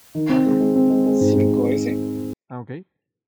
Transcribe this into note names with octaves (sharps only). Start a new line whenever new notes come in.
D#3
C4
G#3
G#3
C4
G#3
G#3
G#2
G#2